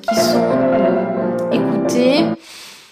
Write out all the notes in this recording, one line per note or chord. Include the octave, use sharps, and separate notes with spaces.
F5
A#2 F3 E5
D5
C3 F3 C5
E5
F5
A#2 G3 E5
A#2 C5
F3
C3 E3 G3 D5
A#2 F3 D5
A2 E3 F5